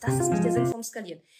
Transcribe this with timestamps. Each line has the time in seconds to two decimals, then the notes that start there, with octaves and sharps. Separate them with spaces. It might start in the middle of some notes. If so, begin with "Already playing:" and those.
0.07 C3 G4
0.20 F4
0.32 F3 G#3
0.45 F4
0.57 C3